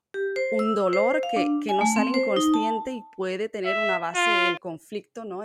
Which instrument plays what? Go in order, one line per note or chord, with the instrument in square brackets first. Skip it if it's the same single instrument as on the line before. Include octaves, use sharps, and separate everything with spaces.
[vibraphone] G4
C5
E6
C5
F5
D4
G#5
A3
C4
C5
D#4
A5
[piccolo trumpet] E5
F4